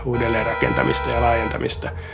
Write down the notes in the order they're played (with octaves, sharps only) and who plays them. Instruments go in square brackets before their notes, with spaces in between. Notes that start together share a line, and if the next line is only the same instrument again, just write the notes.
[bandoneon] A#4 B4 E5 G5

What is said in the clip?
uudelleenrakentamista ja laajentamista.